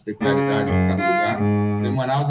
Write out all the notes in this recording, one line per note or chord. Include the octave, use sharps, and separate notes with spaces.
C#3
F#2
F4
G#2